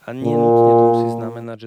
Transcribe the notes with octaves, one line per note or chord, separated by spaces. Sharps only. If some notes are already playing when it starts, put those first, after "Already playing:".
A#2